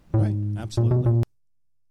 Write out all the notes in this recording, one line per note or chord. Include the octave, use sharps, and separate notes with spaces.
A2
G#2
A#2
B2
A#2